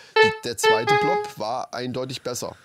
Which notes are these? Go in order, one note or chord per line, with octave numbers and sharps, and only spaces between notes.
A4
A4
G#4